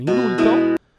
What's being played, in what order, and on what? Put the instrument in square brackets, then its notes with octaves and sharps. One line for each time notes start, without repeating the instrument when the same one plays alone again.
[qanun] B2
G#3 B3 E4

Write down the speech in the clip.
indulto